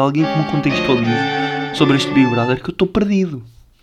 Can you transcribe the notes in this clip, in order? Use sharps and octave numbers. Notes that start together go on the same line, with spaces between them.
G#3 C#4 G4 C#5
D2 F3 D4 C#5 D#5 A#6
D3 C#4 A4 F#5 G5 A6
D3 F3 F#3 D4 D6
A5